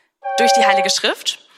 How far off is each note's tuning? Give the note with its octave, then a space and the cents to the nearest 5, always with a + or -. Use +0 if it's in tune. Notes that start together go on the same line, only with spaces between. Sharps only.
C#5 +0 G5 +0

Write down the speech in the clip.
durch die Heilige Schrift